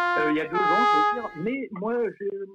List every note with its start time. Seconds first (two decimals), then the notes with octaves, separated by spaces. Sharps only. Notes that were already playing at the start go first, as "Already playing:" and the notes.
Already playing: F4
0.54 G#4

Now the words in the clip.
il y a deux ans, je veux dire. Mais moi, je suis